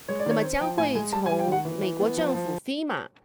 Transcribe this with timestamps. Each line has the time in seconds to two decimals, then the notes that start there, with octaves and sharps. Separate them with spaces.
0.09 G#3 C#5
0.19 D5
0.26 D#3 C#5
0.43 C4
0.61 F3 G5
0.78 A2 G#5
0.95 G#3 G#5
1.13 G3 A5
1.26 G#5
1.30 G3
1.39 G5
1.47 D#3 F#5
1.65 E3
1.82 E3
2.00 B3
2.17 F3
2.34 F3